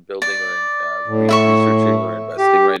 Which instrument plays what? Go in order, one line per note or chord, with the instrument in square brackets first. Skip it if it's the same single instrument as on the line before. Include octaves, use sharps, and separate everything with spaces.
[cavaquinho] D5
[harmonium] A2
[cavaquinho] E4 E5 C#6
[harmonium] G4